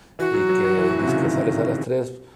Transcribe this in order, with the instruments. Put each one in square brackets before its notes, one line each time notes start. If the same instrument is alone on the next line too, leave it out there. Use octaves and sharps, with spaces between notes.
[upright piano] E3 [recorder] F#4
[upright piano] F#3
F#3
F#3
E3
A2
C3
C#3
D#3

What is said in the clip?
y que dices que sales a las 3,